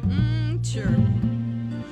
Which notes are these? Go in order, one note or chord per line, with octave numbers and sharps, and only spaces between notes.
A1 F#2
A#1
A1 A#2
A#1 G2
A#2